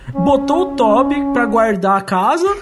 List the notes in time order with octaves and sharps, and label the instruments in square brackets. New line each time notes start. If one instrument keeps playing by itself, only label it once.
[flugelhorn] C#4
C#4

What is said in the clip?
Botou o Toby pra guardar a casa